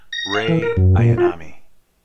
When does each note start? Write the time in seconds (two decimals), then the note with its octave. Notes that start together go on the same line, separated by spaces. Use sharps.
0.13 A#6
0.35 F5
0.48 E3
0.62 A#4
0.77 F#2
0.98 A#2
1.18 F4